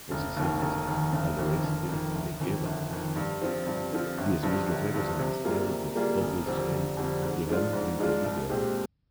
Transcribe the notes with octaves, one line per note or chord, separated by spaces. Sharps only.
F1
D#2 D#3
F1
D#2 D#3
F1
F2 D#3
F1
F2 D#3
G1
F2 D#3
G1
F2 D#3
G2
F3 C4 F4
G2
F3 C4 F4
G1
G2 F3
G1
G2 F3
C3
G3 A#3 F4 G#4
C3
G3 A#3 F4 G#4
F1
F2 D3 G3 C4
F1
F2 D3 G3 C4
G#2
F3 G#3 D4 F4
G#2
F3 G#3 D4 F4
C2
A#2 G#3 C4 G4